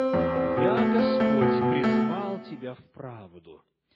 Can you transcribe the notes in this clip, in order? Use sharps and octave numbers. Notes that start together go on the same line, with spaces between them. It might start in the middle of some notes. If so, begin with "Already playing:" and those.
Already playing: C4
E2
C4
B2
A3
C4
A3
B2
B2
A3